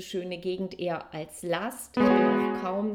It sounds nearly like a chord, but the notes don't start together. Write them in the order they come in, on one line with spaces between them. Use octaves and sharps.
B3 G#3 C#5 G#4 F#4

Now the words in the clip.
schöne Gegend eher als Last. Ich bin auch kaum